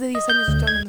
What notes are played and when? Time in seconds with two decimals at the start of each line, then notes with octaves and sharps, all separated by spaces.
0.15 D#5
0.30 G6
0.48 D2
0.67 G#6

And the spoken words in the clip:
de 10 años estoy hablando